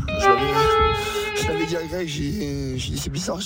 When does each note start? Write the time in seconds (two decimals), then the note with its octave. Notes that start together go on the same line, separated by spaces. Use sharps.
0.09 D#5
0.23 G4 D5
0.38 G#4
0.53 G#4 A4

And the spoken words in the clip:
je l'avais, je l'avais dit à Greg. J'ai, j'ai dit c'est bizarre.